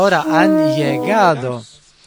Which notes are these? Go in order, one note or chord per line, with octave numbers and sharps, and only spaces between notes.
D#4
B3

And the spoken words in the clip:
hora han llegado